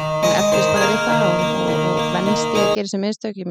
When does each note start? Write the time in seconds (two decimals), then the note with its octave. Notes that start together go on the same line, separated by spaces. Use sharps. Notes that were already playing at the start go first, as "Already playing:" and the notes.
Already playing: D#3
0.23 G#3 D#5
0.38 D#5
0.52 D#3 C5
0.76 G#4
0.81 A#3 A#4
1.10 D#3
1.39 A#3
1.68 D#3
1.97 A#3
2.26 D#3
2.55 G#3 D#4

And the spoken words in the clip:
hún eflist bara við það og, og, og venst í að gera sín mistök, ég